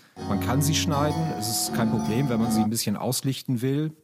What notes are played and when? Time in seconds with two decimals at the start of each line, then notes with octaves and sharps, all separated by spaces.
0.17 F#2 D#3 G#3
0.92 G#2 E3 G#3 A5 B5
1.10 B5 C#6
1.67 D2 C#3 F3
1.99 D6
2.04 B5 C#6
2.40 A2 E3 G3 B3